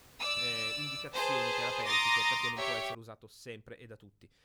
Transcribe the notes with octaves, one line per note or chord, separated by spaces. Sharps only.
D5 E6
G#4 B4 C5 A5
A#5 C6 D6 D#6 A6 A#6
G4 C#5 E5